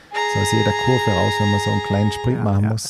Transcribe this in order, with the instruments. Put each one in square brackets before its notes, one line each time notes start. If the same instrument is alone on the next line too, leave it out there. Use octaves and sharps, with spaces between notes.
[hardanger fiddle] G#4 A#5